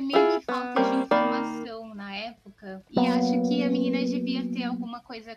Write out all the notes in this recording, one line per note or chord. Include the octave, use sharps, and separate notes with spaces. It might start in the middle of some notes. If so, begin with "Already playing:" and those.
E4 F4 G#4
B3
G3 A#3 C4 C#4 C#5
D#3 A#3 D5 B5
F#3 A#3 B3